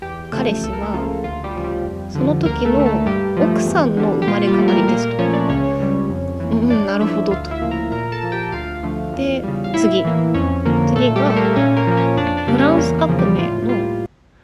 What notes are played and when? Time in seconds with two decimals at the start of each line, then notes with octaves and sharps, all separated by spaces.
0.02 E2 G4 G5
0.33 C#3 F3 A3 A4
0.63 C#2 A4
0.73 A#4
0.83 A3 A4
0.94 C#3 F3 A#3 F4
1.24 D2 F4
1.44 G3 G4
1.55 C#3 F3
1.64 G3 G4
1.84 F2
2.15 D3 F3
2.45 D2 A#3 A#4
2.65 A3 A4
2.75 D3 A3
2.86 A3 A4
3.06 G2 G3 G4
3.37 F3 A3
3.66 E2
3.97 D3 G3
4.22 G4
4.28 A#2 F4
4.47 G3 G4
4.58 A3
4.68 A#3 A#4
4.88 A#2 A#3 A#4
5.03 A#3 A#4
5.19 F3 A3 C#4 C#5
5.33 D4 D5
5.49 C#2 C#4 C#5
5.80 C#3 G3
6.09 F2
6.40 E3 A#3
6.70 G2 D4 D5
7.01 F3 A3 E4 E5
7.31 D2 F4 F5
7.51 E4 E5
7.62 C#3 F3 A#3
7.71 A#4 A#5
7.92 A#2 A#4 A#5
8.12 A4 A5
8.23 F3 A#3
8.32 G4 G5
8.52 D2 F4 F5
8.83 D3 F3 A3
9.14 E2
9.43 C#3 G3
9.64 F5
9.74 A2 E4 E5
10.05 E3 A#3
10.34 F2 C#4 C#5
10.65 D3 F3 A#3 A#4
10.95 A#2 A3 A4
11.16 G3 G4
11.26 A3 A4
11.36 A#3 A#4
11.56 A#2 C#4 C#5
11.77 A#3 A#4
11.87 F3 A#3
11.97 C#4 C#5
12.17 F2 D4 D5
12.37 D4 D5
12.47 C#3 G3 A#3 D5
12.58 C#4 C#5
12.78 E2 A#3 A#4
12.99 A#3 A#4
13.09 C#3 F3 A#3
13.19 G3 G4
13.39 A2 F4
13.64 G4
13.69 G3 A#3 F4